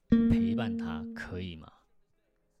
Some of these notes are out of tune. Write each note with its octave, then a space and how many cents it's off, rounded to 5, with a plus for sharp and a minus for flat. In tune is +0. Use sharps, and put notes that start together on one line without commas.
A#3 -20